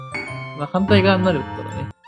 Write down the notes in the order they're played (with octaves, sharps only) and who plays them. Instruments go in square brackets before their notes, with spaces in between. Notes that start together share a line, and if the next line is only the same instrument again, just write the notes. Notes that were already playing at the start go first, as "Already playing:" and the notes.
[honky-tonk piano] C#7
G#2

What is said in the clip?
まあ、反対側になることだね。